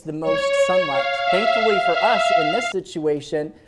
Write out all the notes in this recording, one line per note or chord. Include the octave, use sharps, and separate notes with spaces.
C#5
F5
E5
F5
E5
F5